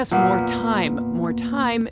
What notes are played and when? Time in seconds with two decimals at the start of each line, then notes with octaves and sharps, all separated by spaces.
0.11 A#2 A#3 B3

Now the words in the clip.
us more time. More time